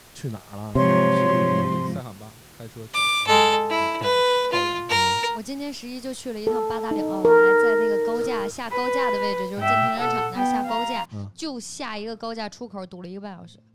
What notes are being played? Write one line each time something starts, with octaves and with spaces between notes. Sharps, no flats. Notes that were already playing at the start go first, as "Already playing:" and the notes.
G#2 C3 F3 F#3 C#5 C6
D6
G#3 A4
E4
B4
F4
A#4
A4
D#4
A#4
B4
E5 G5
A4 F#5
B3 G5
F5 A#5